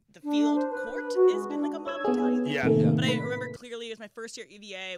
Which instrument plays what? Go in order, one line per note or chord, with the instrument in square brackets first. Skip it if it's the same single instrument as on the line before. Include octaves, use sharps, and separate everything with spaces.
[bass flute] D4
C5
B4
B4
F#4
G#3
D4
[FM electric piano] C#5 E6 G#6
B3 G#4
A2 C3 D#3 A3 A#3
B4 B6